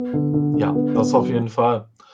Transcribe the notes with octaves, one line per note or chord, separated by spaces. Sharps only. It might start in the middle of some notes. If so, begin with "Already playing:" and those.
Already playing: B3
D3
D3
D3
B3
B3
F#3